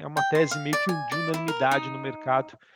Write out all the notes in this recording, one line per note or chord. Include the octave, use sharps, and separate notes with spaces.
G5
C6
F5
D5
G#5
D5
E4
A#4
D#4